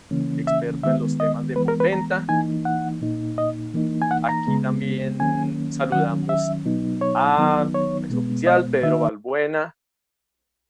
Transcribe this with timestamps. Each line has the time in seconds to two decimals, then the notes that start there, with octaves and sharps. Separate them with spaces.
0.11 C#3 E3 A#3 C#4
0.47 E5
0.83 D#3 G#3 B3 E5
1.20 D#5
1.56 E3 G#3 B3 B4
1.68 A#4
1.80 B4
1.93 A#5
2.29 E3 A#3 D#4 G#5
2.65 F#5
3.01 A#2 A#3 D#4
3.38 D#5
3.74 E3 A#3 D#4
4.02 G#5
4.11 F#5
4.29 A#5
4.47 C#3 G#3 B3
5.20 D#3 F#3 A#3 C#4 G#5
5.92 D#3 F#3 C#4 F#5
6.29 E5
6.65 B2 F#3 B3 D#4
7.01 C#5
7.37 D#3 F#3 B3 D#4
7.75 C#5
8.10 B2 G#3 B3
8.47 D#5
8.83 D#3 A#3 D#4 E5